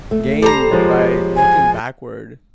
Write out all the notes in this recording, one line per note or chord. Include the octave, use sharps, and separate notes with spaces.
A3
G3 A4 C5 A#5
F3 G#3 C#5
G#5